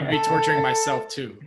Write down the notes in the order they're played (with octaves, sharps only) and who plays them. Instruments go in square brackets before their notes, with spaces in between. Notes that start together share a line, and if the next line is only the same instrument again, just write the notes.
[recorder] A4